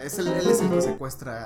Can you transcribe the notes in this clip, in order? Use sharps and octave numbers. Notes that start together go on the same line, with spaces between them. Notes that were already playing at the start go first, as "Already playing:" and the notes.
G#3
E3 C4 D#4
G#3 A#3 C#4 A#4
F#3 G#3 A3
C#3 F3
A3 D4 G4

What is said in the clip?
Es él es el que secuestra.